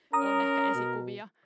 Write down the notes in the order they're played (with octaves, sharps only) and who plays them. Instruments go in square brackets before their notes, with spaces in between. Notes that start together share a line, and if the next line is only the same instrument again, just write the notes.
[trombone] C#4 [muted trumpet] A#4 [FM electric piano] A#5 D#6
[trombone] B2